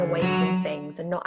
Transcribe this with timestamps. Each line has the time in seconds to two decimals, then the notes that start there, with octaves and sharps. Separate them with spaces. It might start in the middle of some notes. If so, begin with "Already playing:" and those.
Already playing: F#2 D3 G#3
0.22 F#3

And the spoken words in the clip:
away from things and not